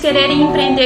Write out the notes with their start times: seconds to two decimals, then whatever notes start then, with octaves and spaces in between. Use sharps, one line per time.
0.10 B2
0.15 C#6
0.29 E2
0.42 A5
0.48 B2
0.61 G5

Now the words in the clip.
quererem empreender